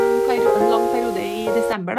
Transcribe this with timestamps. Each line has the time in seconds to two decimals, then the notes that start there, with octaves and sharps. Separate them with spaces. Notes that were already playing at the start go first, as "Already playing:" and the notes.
Already playing: G4 A#4
0.37 A#4
0.45 G#4 C5
0.60 F4 G#4
1.47 A#4 C#5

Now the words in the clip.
en lang periode i desember,